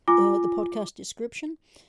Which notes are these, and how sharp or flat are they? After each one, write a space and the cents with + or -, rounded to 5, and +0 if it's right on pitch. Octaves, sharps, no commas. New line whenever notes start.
F4 -15 G#5 +0 D6 +10